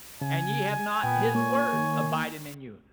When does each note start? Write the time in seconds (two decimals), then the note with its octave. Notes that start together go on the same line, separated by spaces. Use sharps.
0.21 C#3 G#5
1.03 A#2 B3 G5
1.35 A#3 C#5
1.73 D#3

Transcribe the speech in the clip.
And ye have not his word abiding in you.